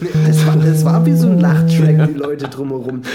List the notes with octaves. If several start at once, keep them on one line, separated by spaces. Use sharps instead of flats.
D#3
E3
F#3
F3
D#3
E3
D#3